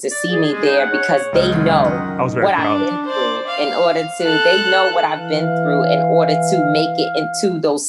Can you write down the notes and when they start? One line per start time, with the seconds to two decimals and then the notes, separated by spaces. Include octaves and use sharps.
0.11 D5
0.28 G#4
0.51 G#3
0.65 D#4
0.76 F#5
0.91 C#5
1.33 C#2 D#5 F6
1.52 F#2 D#3
1.84 D#3 D#5 F#5
2.52 D4
3.06 C5 D5
3.47 F5
4.21 A4 F#6
5.16 E3 F5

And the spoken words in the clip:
to see me there because they know what proud. I've been through in order to, they know what I've been through in order to make it into those